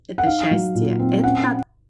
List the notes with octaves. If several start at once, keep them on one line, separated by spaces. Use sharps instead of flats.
F#5
D#4 F5
F#3
A#2
C4
C#4 F#5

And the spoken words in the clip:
это счастье, это,